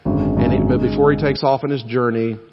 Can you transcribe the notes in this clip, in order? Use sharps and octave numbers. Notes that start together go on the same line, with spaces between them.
G#1 F#2 D3 G#3
G#1 F#2 D3 G#3
D3 G#3